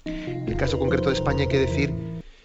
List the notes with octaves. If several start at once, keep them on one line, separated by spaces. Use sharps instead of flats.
F3 D#4
C3 F4
E2 F4
B4
E2 A#4
F3 C5
C3 A#4
E2 A#4
E2 E4
E3
A2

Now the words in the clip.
en el caso concreto de España hay que decir,